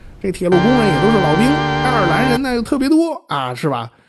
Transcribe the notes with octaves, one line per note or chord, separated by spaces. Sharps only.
D2 D3 A#3 G4 G5 C6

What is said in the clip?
这铁路工人也都是老兵，爱尔兰人呢又特别多啊，是吧？